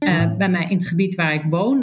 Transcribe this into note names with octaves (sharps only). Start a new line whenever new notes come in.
D4
D#3
A2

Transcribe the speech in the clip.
bij mij in het gebied waar ik woon.